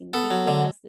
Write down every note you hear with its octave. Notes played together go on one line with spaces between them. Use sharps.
B3 A4
F#3
D3